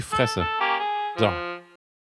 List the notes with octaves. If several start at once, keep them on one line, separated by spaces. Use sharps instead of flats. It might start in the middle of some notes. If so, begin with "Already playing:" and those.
A4
A4
A#3 C#4 G4
G#4
F3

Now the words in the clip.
Fresse. So.